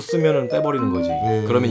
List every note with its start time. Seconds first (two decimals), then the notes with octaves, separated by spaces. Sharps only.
0.09 A#4
0.20 C#5
0.32 B4
0.50 D#5
0.65 E6
0.79 C4
0.95 D5
1.09 F#5
1.27 A4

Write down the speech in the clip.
쓰면은 빼버리는 거지. 음. 그러면